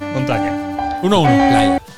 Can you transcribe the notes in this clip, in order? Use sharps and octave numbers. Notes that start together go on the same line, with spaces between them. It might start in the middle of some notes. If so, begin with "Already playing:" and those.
Already playing: D4
G5
G5
C#4 F#5
G5
F#5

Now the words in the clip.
Montaña. 1-1, Playa.